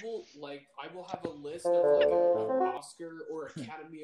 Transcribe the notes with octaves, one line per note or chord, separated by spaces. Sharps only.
F3
D3
D2
F3
A2
C4
F#4